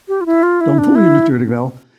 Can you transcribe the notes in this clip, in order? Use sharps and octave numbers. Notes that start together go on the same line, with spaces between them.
G4
F4
E4
F4
E4
D4
E4